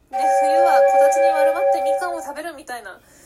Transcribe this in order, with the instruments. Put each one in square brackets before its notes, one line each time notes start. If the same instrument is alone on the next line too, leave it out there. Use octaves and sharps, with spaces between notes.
[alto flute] C#5 [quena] G5